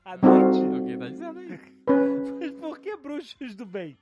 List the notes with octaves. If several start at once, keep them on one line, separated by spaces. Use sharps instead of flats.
G3 C4 D#4 F4 F#4 A4
C#4 B4